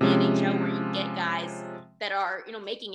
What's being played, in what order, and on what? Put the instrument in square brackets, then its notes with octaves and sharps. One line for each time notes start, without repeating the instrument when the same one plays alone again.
[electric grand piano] C3 F3 G#3 C#4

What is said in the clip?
the NHL, where you get guys that are you know making